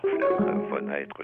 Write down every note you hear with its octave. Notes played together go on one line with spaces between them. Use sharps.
G4
E4
C#5
F#4
G#3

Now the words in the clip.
finalement va naître